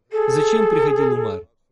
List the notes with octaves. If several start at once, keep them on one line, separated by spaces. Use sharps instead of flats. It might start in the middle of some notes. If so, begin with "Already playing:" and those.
G#4 A4